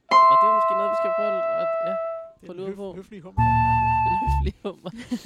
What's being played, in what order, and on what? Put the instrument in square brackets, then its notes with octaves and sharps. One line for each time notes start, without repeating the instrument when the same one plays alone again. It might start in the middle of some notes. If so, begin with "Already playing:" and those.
[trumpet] E5 [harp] C6
[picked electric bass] D1 A#2 A#3 [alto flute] A5
[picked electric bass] C#2